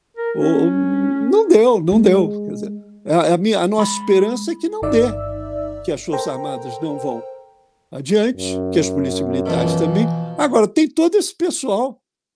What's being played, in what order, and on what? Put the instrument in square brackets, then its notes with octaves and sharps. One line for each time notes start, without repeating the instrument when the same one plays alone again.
[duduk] A#4
C#4
[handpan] G#3
[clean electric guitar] G#3 B5
[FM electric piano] G1 D#3 D#4 D5 E5 E6
A4 A#4 C5 G5 A#5
[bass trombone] F#2
[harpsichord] B2 F3 [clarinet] E3